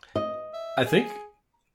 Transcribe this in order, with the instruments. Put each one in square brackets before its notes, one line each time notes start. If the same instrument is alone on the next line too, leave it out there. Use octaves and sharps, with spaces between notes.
[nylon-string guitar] D#5
[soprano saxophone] E5
G#4